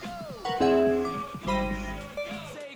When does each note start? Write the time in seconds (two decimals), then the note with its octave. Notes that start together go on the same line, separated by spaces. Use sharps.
0.45 A#4 B4 F#5 C#6
0.60 E2 C4 G#4 E5 F#5 G#6
1.05 D6
1.46 G#1 G3 C5 B5 A#6 D#7
2.17 D5